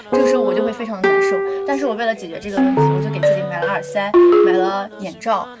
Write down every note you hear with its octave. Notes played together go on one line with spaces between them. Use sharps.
B3 G#4 C5
G4
C4
D3
D5
B4
F4
G#4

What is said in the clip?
这个时候我就会非常的难受。但是我为了解决这个问题，我就给自己买了耳塞，买了眼罩。